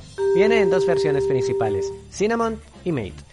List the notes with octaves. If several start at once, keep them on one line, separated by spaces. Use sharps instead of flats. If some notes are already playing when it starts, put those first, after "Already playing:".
G4 A#5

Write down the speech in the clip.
Viene en dos versiones principales, Cinnamon y Mate.